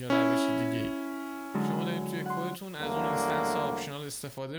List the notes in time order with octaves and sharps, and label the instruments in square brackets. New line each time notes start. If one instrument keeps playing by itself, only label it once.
[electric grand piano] C#4 E4
[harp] D3 F#3 G#3
F#5 C6
[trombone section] E2 D3 F#3 G3 A3 A#3